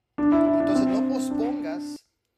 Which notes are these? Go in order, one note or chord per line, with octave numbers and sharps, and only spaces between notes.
D4
E4
E4
D4
C4
D4